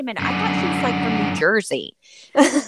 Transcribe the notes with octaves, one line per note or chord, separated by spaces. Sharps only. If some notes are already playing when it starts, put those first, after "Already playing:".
F#2 D3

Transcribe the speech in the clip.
a minute. I thought she was like from New Jersey.